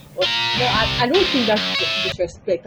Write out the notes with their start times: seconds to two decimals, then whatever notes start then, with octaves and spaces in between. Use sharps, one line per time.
0.22 F4 A#5
0.55 C2 C3
1.14 C#2 F3
1.57 F#2
1.75 C#5 E5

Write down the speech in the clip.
Or man, I, I don't think that's disrespect.